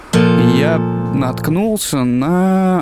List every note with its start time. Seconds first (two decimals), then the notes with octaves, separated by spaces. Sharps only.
0.13 A#2 F3 A4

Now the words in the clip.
я наткнулся на